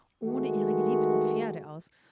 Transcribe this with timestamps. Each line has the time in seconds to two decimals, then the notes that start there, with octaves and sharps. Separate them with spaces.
0.23 D#3 G#3 A3 F#4